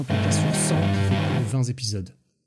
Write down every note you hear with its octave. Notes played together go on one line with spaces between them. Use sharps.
G2 A3
D#3 G#3
D#3 G3
G2
G3
G2
G3
D#3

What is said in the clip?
un podcast sur 100 qui fait plus de 20 épisodes.